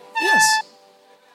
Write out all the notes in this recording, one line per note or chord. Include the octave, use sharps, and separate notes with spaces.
A5